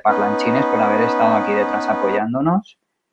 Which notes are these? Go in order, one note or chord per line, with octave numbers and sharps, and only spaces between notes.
B3 C#4 D#4 B4